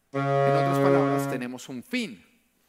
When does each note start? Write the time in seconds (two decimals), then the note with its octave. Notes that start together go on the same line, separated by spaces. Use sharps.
0.15 C#3